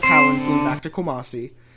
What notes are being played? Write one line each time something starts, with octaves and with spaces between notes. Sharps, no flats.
C4 C5
D3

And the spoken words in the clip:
palanquin back to Kumasi,